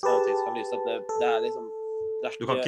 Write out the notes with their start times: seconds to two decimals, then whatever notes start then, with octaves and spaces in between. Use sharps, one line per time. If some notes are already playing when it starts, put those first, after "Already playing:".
0.03 G4 G#4 B4 A5
1.09 A4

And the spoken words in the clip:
som er med teknisk analyse, at det, det er liksom det er ikke,